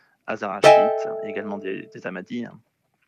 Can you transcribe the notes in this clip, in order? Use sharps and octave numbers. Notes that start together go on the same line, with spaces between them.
A4 D#5 E5 G5 G#5